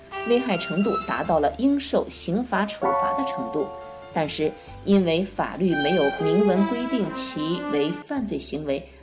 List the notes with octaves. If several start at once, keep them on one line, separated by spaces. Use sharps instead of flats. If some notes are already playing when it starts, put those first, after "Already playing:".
G4
F6
E6
D#5
C#5 F5 F#5 A5 B5 C#6
G5
G#4
E4
C4
D4